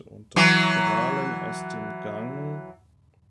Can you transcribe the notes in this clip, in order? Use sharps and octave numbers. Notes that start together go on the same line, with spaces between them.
E3 F#3